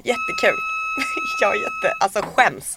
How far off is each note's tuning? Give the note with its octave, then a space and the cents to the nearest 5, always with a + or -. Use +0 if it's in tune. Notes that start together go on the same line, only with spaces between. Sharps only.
E6 -30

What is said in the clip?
Jättekul. Jag är jätte, alltså skäms.